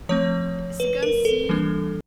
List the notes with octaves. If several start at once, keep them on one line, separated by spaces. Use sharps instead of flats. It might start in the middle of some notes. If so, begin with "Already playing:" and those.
F3 A3 C4 C#5
B4
A#4
A4
E3 G3 A#3 D4